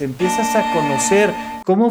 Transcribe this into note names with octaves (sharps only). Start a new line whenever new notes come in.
A#3 D4 D#5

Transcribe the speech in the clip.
empiezas a conocer cómo